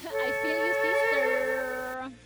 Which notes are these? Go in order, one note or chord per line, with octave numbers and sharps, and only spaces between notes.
A4 C#5